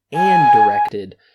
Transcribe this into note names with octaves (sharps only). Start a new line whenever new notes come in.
G#5